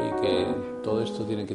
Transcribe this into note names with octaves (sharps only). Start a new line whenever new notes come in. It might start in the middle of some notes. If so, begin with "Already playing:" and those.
Already playing: C#4 D#4
F#4
C4
B3
C4
B3
G#3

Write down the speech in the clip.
y que todo esto tiene que